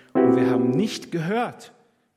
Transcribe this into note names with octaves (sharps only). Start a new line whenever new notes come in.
C4 E4 F#4 G4 B4